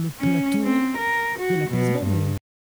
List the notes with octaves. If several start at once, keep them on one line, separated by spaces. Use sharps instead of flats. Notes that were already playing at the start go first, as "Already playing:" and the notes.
C#4
C4
A#4
F#4
B2
G2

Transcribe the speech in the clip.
le plateau de l'apaisement, mais,